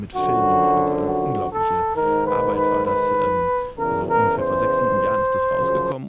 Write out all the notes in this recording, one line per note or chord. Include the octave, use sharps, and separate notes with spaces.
F#2 D3 F3 F#4
F#4
A4
G#2 D#3 A#4
B4
B4
B4
E2 C#3 E3 A#4
A#4
C5
F#2 C#3 F3